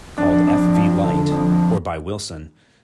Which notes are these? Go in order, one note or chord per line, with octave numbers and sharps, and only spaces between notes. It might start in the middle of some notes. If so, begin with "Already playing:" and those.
F2 D4
F2
F3
D3
F2